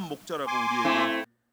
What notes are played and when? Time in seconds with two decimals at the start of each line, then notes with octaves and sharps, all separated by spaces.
0.47 G#5 C6 D6
0.84 A3 C4 E4